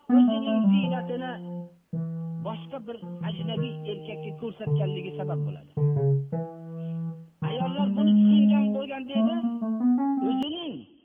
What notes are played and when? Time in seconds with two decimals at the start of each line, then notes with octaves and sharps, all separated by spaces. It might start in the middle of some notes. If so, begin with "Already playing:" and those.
0.09 B3
0.27 A3
0.46 A3
0.64 G3
0.83 F3
1.93 E3
3.02 F3
3.21 E3
3.39 E3
3.57 D#3
4.67 D3
5.77 D3
5.96 C#3
6.32 E3
7.42 D#3
7.60 F3
7.78 G3
7.97 G#3
9.15 A3
9.25 A#3
9.43 A#3
9.61 A3
9.80 B3
9.98 C#4
10.17 C4